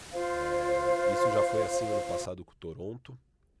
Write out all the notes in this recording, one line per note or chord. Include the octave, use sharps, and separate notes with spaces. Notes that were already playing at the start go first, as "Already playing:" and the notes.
F4 C5 F5